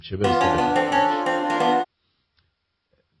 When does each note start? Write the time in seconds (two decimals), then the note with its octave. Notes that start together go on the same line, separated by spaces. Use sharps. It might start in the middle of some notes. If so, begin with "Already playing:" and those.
0.24 B3 F4
0.41 C#4 D4
0.58 B3 D4
0.75 C4 A4
0.92 C#4 D4
1.09 F4
1.26 C4 D4
1.43 F4
1.50 A#3
1.60 B3 D4